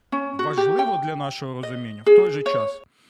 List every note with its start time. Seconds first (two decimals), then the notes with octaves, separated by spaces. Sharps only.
0.12 C#4
0.39 F#4
0.57 G4
0.79 G5
1.63 D#5
2.06 G#4
2.46 C#5